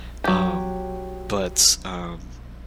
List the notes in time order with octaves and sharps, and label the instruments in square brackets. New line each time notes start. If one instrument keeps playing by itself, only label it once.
[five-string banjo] F#3 G4